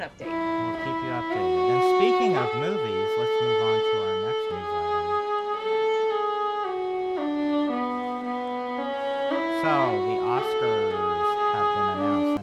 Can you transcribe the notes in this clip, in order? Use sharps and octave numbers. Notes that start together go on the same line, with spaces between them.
E4
E4
F#4
A4
G#4
A4
G#4
F#4
D4
B3
B3
C#4
E4
F#4
A4
G#4
D4